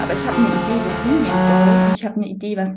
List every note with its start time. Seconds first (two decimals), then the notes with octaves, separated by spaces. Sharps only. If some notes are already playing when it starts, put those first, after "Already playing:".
Already playing: D#2 C#3
0.12 C#3
0.32 F3
0.51 D#2
0.70 A3
0.89 D#2
1.09 A3
1.28 D#2 F#3
1.47 D#2
1.66 F1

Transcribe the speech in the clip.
Aber ich habe eine Idee, wo es hingehen soll und ich habe eine Idee, was